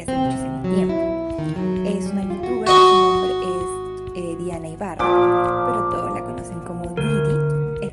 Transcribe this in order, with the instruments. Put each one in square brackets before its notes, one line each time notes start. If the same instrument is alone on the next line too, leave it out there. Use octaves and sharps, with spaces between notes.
[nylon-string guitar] C4
C3
F#3
E4
D#3
F#3
G3
F4
F#4
[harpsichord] F#4 D#5 C#6
[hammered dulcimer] A#2 F3 D6
[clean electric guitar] D2 [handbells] A#4